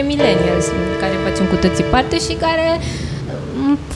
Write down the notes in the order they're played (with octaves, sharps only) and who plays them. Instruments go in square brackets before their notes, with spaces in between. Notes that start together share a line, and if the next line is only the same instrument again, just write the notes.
[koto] D#3 G3 [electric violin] E4 [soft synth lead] A4 [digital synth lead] D5